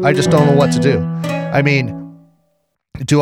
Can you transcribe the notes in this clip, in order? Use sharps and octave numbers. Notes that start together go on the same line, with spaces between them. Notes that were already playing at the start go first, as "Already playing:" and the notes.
Already playing: F#3
G3
E3
B3
B3
D4
C#4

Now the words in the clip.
I just don't know what to do. I mean, do